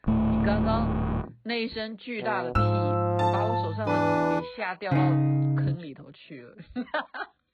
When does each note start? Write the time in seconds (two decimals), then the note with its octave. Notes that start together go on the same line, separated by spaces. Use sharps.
0.07 D#1 A2 A3
2.20 B2
2.55 G#2 F3 E6
3.19 A5
3.87 E2 E3 D4 B4
4.91 C#3 D#4